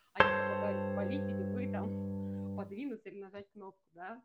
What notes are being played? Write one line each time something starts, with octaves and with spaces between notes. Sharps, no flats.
G2 A4 C5 C#5 A5 C6